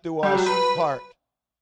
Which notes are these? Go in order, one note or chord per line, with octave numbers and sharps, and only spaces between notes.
G3
F#3
B4